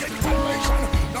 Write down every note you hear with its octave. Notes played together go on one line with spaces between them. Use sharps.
D#4
C#5
C#4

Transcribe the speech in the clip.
information. No